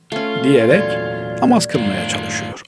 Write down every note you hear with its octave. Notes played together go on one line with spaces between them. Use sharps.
A3 C#4 F4
E2 A#2 F#3 D5 G#6
F#2 A2 D#3 D4 F4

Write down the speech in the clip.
diyerek namaz kılmaya çalışıyor.